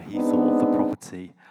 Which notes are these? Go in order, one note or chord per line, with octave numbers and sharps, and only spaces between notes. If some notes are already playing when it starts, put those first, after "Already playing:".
G#3 B3 C4 D4 D#4